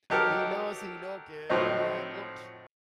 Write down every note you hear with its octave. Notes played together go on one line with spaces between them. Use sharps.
F#3 D#4 G4 A4 A#4
A2 F3 F#3 C4 D#4